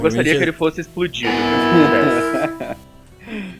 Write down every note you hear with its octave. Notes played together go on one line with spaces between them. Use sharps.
B3 E4 A#4 G#5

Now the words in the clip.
gostaria que ele fosse explodido, cara. Sério.